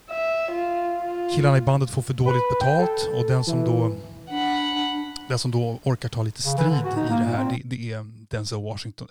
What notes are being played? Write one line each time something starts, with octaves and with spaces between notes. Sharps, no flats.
E5
F4
F4
B4
G5
A4
E3
D4 F#5 B5
C#3
E3
D3
F#4
D#4
A#3
A#2
C4